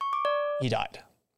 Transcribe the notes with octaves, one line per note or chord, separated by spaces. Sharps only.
C#6
D6
D5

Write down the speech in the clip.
He died.